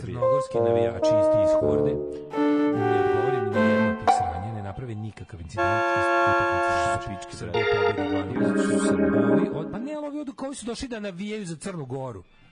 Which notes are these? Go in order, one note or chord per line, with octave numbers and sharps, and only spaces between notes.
C5
A#2
D#4
D2
D4 A4
F#4 G4
A3 C5
F#5 G5
F4 C#5 A5
G#4 A#4 F5 A5 A#5
D4 F#5 A#5
G3 G#3 C#4 D#4